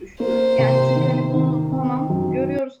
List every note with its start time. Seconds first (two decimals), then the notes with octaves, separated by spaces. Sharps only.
0.20 A#3 C5
0.58 C3
0.96 D#3
1.34 D#3
1.72 C4
2.10 F#2